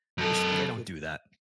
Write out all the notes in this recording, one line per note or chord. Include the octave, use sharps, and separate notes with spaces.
F#2 A4